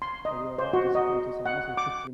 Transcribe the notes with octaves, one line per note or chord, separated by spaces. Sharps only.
C6
D#5
C5
F#4
D#5
F#5
D6